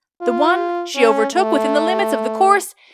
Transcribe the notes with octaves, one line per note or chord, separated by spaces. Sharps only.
F4
C#4
A3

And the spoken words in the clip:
The one she overtook within the limits of the course